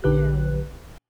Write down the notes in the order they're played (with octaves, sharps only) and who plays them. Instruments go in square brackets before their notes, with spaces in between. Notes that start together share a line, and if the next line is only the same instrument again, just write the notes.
[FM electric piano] A#1 D3 G4 B4 F#6